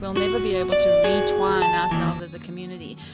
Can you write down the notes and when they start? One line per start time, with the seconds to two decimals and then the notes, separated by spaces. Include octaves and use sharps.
0.17 F#4
0.72 D5
1.04 F#4 G#4
1.62 A5
1.91 D#2 E3